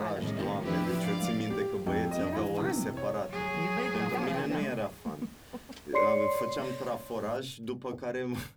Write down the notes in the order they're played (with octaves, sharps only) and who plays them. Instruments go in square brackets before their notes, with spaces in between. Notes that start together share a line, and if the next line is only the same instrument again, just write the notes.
[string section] A2 C3 D#3
F3 D4 E4 G4 B4
D5 F5 D6
[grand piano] G4
F2
D#5
E3
C3
C#5
[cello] F#3 G#4
[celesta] G#4 C#5 D5 C6 C7 C#7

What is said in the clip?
Traforaj, Da. doamne, deci eu țin minte că băieții Era aveau ore fun. separate. Iubeai Pentru Da, mine da, nu da. era fan. Făceam traforaj, după care